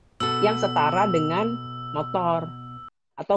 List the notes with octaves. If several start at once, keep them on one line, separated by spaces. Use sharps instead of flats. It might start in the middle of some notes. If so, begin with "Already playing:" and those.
B2 A4 E6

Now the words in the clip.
yang setara dengan motor atau